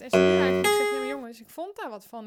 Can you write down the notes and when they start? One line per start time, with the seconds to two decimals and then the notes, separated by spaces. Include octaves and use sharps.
0.14 F#2
0.64 G#4